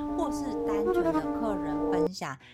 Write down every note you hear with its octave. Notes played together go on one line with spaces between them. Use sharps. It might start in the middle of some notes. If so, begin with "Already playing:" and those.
Already playing: D4
C#3
D#3
C#3
D3
F#4
C#3 F4
E4
D#4
C#3 D4
C#3
D#3
E3
D#3